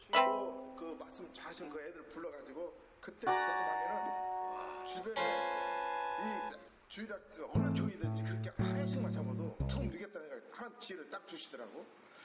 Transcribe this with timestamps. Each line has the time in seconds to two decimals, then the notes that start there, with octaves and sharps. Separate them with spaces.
0.13 C4 B4 E5 B5
3.27 F#4 D5 G#5 A#5
5.16 C#4 F4 B4 C5 G#5 A5
7.55 G#2 E3 A3 C4
8.03 A2
8.59 A2 F#3
9.60 C2